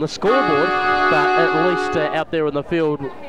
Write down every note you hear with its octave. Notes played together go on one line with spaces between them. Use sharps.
D4 F#4 G#4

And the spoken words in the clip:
the scoreboard, but at least uh, out there in the field,